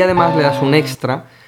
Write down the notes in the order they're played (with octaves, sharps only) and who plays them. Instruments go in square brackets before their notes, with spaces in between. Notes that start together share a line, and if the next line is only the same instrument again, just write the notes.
[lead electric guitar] C3 [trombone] C#5 [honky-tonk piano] A5